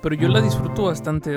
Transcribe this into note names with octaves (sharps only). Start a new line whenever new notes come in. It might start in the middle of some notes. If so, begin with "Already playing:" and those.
A2 C3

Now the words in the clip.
Pero yo la disfruto bastante.